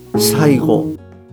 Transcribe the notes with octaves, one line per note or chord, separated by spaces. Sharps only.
A2 G#4
E3
D#3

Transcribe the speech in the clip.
最後、